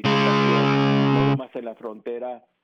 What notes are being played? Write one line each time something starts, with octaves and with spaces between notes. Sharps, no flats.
C#3 G#3